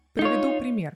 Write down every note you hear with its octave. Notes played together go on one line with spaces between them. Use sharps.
D#4 F4 C#5